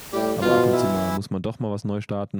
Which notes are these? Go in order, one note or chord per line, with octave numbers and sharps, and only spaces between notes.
A2 G3 G4
B2 F3 F4
E3 E4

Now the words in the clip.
Aber ab und zu mal muss man doch mal was neu starten.